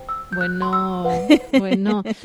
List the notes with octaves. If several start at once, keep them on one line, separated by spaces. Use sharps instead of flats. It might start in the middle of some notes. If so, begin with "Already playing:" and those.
Already playing: C5 G5
E6
G6
F#6
C6
E6
B4 F#5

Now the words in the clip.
Bueno, bueno.